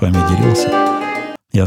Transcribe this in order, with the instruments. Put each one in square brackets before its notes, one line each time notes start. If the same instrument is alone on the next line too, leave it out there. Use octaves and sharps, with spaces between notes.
[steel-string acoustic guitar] D#3 [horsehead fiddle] G4
[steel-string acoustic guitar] G#4
[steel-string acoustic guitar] B3 [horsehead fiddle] F4
[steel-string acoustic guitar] D4
[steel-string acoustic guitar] G#3 [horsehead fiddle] G4
[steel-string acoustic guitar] G#3
[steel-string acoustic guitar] C4 [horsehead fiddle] G#4
[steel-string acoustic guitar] D#4